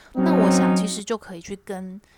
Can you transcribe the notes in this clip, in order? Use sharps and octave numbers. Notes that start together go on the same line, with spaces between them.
F#3 C4 C#4 D#4